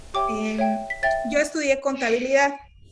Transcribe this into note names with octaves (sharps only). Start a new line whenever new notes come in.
G4 C#5 E5 G5 D6
C#5 E5 G5
B6
C#5 E5 G5 A6